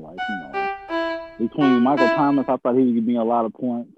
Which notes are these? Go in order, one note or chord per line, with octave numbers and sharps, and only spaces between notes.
F#5
G4
E4
F#4
E4